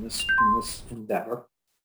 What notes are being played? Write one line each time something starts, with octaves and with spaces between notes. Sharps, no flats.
F7
G6
C6